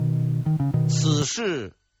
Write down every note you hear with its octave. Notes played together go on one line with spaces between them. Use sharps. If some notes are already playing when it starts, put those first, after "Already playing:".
Already playing: B2 D#3
D#3
C#3
B2 D#3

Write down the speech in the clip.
：“此事